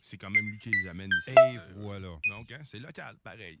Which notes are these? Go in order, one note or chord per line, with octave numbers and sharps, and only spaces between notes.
C7
B6
G6
E5
D#7